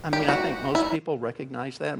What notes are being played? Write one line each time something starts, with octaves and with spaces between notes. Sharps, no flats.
G4
F#4
E4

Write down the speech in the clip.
I mean, I think most people recognize that.